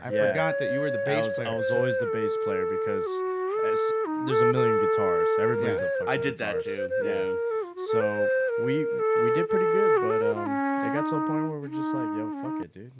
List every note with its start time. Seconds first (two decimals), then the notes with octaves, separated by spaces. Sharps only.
0.09 C5
0.34 C#5
1.45 C#5
1.57 C5
2.07 A4
3.06 F#4
3.55 A4
4.05 D#4
4.29 A4
4.54 A4
5.53 A#4
5.78 C#5
5.95 C5
6.01 A#4
6.52 A#4
6.64 A#4
6.76 C5
6.89 C5
7.01 A#4
7.50 A4
7.62 F4
7.75 F#4
7.87 A4
8.00 C5
8.48 A#4
8.99 A4
9.48 A4
9.97 F#4
10.10 A4
10.21 A#4
10.34 F4
10.46 C#4
10.96 D#4
11.62 C#4
11.69 D#4
12.33 C#4
12.45 D#4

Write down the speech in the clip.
I yeah. forgot that you were the I bass was, player. I was so- always the bass player because as, there's a million guitars. Everybody's Yeah. a fucking. I did that too. Yeah. So we we did pretty good, but um, it got to a point where we're just like, yo, fuck it, dude.